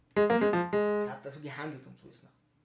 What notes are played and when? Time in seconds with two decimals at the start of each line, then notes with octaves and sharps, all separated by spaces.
0.16 G#3
0.30 A#3
0.41 G#3
0.53 F3
0.73 G#3